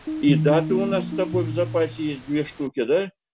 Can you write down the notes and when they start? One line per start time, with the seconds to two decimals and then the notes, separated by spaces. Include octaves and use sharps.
0.07 D#4
0.28 D#3
0.50 D#4
0.70 A#3
0.92 F3
1.12 D#4
1.33 A#2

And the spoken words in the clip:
И даты у нас с тобой в запасе есть две штуки, да?